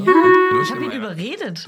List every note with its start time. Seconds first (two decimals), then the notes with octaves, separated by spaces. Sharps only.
0.07 F#4
0.14 E4
0.22 F#4